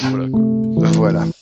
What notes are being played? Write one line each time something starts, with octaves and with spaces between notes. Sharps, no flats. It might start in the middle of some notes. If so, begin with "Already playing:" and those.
Already playing: C3
A3
E3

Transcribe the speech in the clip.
voilà quoi. Voilà,